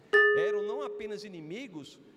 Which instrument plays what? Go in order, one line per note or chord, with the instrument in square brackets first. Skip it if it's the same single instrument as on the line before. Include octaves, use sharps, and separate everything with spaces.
[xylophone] G#4 A6